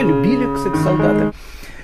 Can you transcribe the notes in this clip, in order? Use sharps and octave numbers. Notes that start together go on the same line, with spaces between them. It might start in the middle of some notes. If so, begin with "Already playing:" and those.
Already playing: C#3
D#3
G#3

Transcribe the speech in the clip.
любили, кстати, солдаты